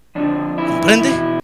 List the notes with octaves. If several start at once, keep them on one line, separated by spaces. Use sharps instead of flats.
F2 D3 F3 D4
E4
E2 B2 E4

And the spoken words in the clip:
¿Comprende?